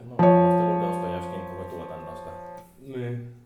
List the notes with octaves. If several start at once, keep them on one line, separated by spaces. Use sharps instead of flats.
F3 C#5